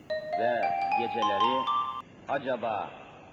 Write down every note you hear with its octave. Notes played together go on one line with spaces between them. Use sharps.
D#5
F5
G5
G5
G#5
C6
C6
A#5
D6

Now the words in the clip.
ve geceleri acaba